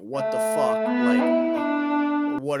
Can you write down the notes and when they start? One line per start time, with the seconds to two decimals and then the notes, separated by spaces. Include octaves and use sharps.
0.15 A3
0.85 B3
1.20 E4
1.56 D4